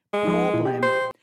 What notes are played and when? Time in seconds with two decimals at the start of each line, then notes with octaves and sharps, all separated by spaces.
0.13 G#3
0.25 F3 D#4
0.53 A#2 E4 F4
0.65 G4 G5
0.82 C5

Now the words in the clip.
problem